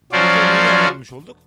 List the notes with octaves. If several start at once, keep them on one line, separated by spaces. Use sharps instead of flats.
F3 F#3 C#4 C5 D5